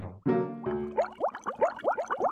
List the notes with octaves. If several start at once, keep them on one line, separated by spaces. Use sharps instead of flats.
D3 F#3 A#3
D2